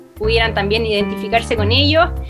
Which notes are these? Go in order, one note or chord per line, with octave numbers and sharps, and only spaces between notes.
B1
D#2
G3
D2
F#2
C2